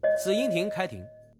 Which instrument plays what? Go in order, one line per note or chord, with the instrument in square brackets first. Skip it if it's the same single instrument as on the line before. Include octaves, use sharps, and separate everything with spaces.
[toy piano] C#5 D#5